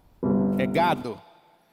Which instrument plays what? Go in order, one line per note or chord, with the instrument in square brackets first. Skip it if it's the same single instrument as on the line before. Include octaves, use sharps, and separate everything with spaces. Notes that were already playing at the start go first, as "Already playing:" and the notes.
[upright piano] G1 C2 C3